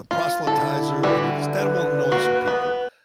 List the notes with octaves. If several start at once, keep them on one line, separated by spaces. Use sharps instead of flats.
F4
D3 E4 A4
E3 G3 F#4
B4
A#3 F#4
B3